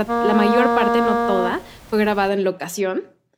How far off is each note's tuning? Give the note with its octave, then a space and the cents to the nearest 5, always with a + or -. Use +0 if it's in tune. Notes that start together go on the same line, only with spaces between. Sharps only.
A#3 +15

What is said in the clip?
la mayor parte, no toda, fue grabada en locación